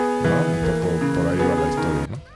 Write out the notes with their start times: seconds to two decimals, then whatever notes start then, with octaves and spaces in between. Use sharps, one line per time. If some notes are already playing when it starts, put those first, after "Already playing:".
Already playing: B3 G#4
0.24 E3
0.63 A#3
1.01 C#3
1.39 B3 G#4
1.58 G#4
1.77 D#3 A#4